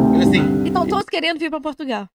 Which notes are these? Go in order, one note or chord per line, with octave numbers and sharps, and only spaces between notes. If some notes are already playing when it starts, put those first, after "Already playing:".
Already playing: D2 C3 D#3 C4
G2 D3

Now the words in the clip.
Mas assim, E estão todos querendo vir para Portugal.